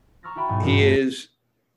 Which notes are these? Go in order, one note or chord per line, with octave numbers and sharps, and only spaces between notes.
A#5 C#6 E6 F6 A6 A#6
E4 F#4 E5 G5 B5
B1 G#2 G#5 F#6
E1 G2 F#4 A#4 G6
A3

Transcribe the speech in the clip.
He is